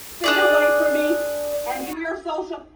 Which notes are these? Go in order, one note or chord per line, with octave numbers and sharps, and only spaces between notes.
D4 G#4 D5